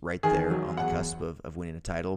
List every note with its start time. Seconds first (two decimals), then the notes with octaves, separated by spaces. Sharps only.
0.23 D#3 G#4
0.50 F#3
0.77 E2 F#5